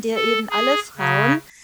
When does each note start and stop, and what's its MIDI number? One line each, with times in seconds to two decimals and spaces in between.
0.14 0.39 69
0.50 0.79 68
0.98 1.33 49